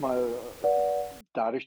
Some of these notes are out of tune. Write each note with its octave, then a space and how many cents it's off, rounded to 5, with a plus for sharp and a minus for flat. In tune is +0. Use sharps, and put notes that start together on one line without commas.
B4 -35 D5 -25 F#5 -20